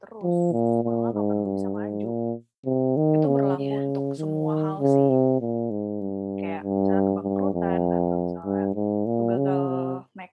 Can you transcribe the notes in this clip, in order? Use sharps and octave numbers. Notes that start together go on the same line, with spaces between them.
F3
A#2
A#2
G#2
G2
G#2
A#2
C3
D#3
C#3
C#3
D#3
C#3
C3
A#2
G#2
G2
G2
G2
F2
G2
G#2
A#2
C#3
C3